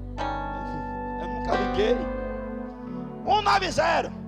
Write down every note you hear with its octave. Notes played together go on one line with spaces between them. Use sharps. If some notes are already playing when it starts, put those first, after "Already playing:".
D#3 G3 C#4 A5
B3
G3 C4 F#4 G4 C5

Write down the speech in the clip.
Eu nunca liguei. 190.